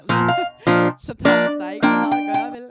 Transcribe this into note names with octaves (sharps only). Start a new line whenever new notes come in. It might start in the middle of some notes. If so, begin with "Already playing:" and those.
A#2 F3
F5
A#2 F3 D4
F3 A#3 D4 D5
F3 A#3 D4 G5
G5
G5